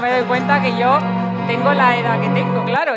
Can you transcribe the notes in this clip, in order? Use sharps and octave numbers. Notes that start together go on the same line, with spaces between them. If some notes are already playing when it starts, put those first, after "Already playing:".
A#2 F#3 A#3 G#4
A#2 F#3 A#3 A#4
B4
C#3 F#3 A#3 B4
C#3 F#3 A#3 B4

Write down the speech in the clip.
me doy cuenta que yo tengo la edad que tengo, claro,